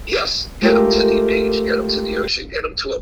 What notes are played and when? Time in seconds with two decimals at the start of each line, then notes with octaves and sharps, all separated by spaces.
0.62 G#3 A3 F4 G4 A4 A#4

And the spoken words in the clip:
Yes, get them to the beach, get them to the ocean, get them to a